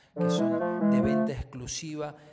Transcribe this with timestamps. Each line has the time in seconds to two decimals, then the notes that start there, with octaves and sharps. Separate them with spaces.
0.16 D3 F3
0.38 E3 G#3
0.50 G#3
0.59 F3 A3
0.80 E3 G#3
1.01 F3 A3